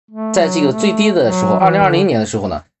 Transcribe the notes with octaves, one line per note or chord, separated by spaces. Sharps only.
A3
F#3
A3
F#3
F#3
E3
D3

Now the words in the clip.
在这个最低的时候，二零二零年的时候呢，